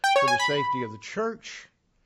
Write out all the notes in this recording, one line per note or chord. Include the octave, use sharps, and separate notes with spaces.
G5
C#5
G#5
B5